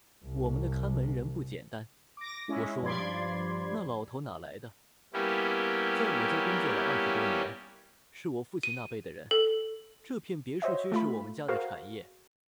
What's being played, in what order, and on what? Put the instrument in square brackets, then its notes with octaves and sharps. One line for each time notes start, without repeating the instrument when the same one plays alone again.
[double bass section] C2
[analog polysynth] D6 A#6
G#3 C#4 E4
G2 F3 D5 B5 C6 G#6
[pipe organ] G3 A#3 B3 C#4 E4 G4
[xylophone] D#7
A4
[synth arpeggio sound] F#4 C5 C#5 D#5 E5
A3 F4 B5
F#4 G#4 A#4 C5 F5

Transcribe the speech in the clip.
我们的看门人不简单。我说：“那老头哪来的？”在我家工作了二十多年，是我父亲那辈的人。这片别墅区是我们家的产业，